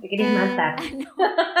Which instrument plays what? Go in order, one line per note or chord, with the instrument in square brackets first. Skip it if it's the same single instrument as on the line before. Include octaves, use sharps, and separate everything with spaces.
[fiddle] B3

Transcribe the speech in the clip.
Te querés matar. No.